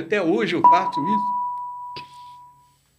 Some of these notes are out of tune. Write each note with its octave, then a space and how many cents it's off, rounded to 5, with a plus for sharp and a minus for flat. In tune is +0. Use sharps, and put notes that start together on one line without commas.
B5 -10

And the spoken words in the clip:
Até hoje eu faço isso.